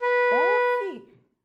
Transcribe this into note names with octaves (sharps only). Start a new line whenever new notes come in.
B4